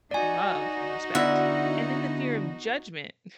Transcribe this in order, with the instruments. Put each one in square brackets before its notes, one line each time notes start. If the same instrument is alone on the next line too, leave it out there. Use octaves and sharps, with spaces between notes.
[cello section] D#4 F#4 D#5 [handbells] D5 G#5
[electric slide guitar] D3 E4 D5 [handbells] B3 [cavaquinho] E5 F#5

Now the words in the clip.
and love and respect. And then the fear of judgment.